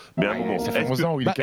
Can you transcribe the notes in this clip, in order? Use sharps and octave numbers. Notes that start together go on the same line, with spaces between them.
F#3 E5
A#3
A#3